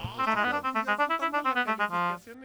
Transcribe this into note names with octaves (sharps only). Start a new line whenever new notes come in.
C4
A3
G#3
B3
D4
C4
A3
G#3
D4
E4
E4
D4
C4
B3
A3
G#3
F3